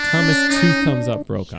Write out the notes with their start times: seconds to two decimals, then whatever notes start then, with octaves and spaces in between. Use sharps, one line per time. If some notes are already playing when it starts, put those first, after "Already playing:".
Already playing: D4
0.16 C#4
0.49 C#4 D#4
0.82 D4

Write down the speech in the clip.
Thomas, two thumbs up, Brokaw.